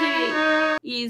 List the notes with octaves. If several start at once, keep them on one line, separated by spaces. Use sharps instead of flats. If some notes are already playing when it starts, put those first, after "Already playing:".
Already playing: E4 C#5
D#4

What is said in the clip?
e, e